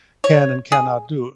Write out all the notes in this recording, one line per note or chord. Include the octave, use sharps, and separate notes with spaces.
C#5
G#4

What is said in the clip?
can and cannot do.